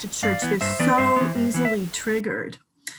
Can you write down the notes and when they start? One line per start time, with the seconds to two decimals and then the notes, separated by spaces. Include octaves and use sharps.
0.23 G2 D5 F5
0.42 E3 B3
0.61 G2 C5 E5
0.79 E3 B3 B4 D5
0.98 G2 C5 E5
1.16 E3 B3
1.35 G2
1.54 E3 B3
1.65 E5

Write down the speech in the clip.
to church, they're so easily triggered